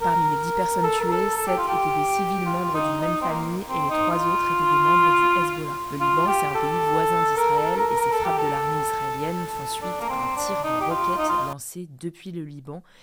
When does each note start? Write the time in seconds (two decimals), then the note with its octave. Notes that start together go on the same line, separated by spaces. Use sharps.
0.01 A#4
0.84 A4
1.01 A#4
1.11 A4
1.37 A4
1.47 G4
1.58 F4
1.68 G4
2.46 F4
2.74 D#4
3.01 D#4
3.21 C4
3.29 A#3
3.69 C4
3.90 D#4
4.11 F4
6.00 F4
6.27 G4
6.50 G4
6.55 A4
7.37 A#4
7.57 A4
7.77 A#4
7.98 A#4
8.12 A4
8.25 G4
8.38 A4
9.82 D4
10.00 A#3
10.09 C4
10.37 D4
10.64 D#4
10.80 G4
10.91 F4
11.17 D#4
11.29 F4